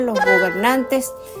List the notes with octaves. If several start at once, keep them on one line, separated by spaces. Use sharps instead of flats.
C5
G#5
B4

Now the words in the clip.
los gobernantes